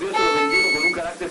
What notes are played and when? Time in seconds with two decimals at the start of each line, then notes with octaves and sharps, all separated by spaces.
0.14 A4
0.52 C#7